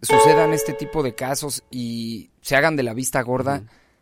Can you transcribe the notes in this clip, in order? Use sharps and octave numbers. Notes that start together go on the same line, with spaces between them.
A4 C#5